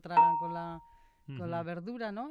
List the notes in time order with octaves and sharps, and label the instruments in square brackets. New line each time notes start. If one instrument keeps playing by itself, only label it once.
[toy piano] A#5